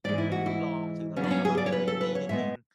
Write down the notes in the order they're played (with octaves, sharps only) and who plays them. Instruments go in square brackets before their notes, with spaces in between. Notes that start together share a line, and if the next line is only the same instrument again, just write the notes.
[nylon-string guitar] G#2 E3 G#3 D5
E4
F#4
E4
C#3 F#3 B3 C#4
D4
C#4
G#4
D5
C#5
B4
A4
B4
C#5
A2 G#3 B3 E5